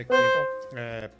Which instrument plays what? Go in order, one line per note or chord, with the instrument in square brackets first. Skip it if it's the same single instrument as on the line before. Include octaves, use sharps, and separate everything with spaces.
[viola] C5